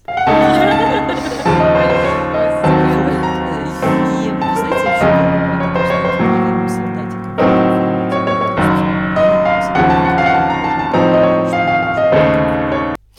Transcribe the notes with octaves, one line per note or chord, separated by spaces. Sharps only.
F5
F#5
C#2 C#3 A3 D#4 A5
F#5
F5
A5
A5
D#2 C#3 F3 A5
D#5
C5
C5
C#5
D#5
D#2 D#3 F#3 C4 A5
A#5
F#2 D#3 A3 C4
A5
A#4
C5
F5
F#1 F2 C#3 D#5
C#5
C5
C#5
C5
A2 F#3 A#3
A2 F#3 C4 D#4 A#4
C#5
C#5
C#5
F#1 F#2 D#3
D#5
F5
D#2 C#3 F3 F#5
A5
F#5
F5
F#5
A5
A#5
A5
A5
A2 F3 C4 D#4 A#5
D#5
C#5
F5
F5
F5
D#5
D#2 C#3 A3 D#4 C5
C#5